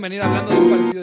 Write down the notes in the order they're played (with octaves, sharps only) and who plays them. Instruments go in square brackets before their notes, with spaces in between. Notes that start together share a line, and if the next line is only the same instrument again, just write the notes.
[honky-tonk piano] G#2 B2
D5
F3 F#3 A#3 B3 D#4 F4